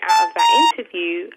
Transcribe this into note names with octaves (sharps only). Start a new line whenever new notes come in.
A5
A#5